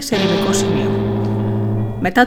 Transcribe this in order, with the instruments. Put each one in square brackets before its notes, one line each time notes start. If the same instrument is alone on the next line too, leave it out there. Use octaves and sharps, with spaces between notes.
[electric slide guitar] A2 G#3 A3 G4 D5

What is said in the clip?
σε ερημικό σημείο. Μετά